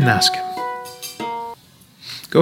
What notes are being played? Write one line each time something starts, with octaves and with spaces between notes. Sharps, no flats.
F#4
B4
A#3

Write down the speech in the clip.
and ask Him. Go